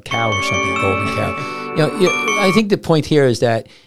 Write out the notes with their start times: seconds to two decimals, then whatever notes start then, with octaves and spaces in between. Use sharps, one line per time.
0.11 A3 C#4 G4 D5 C#6 C#7
0.32 C#6 C#7
0.47 D7
0.54 C#6 C#7
0.76 E6 E7
1.41 D3 G3 B3 D4 F#4
2.06 D6 D7
2.28 C#6 C#7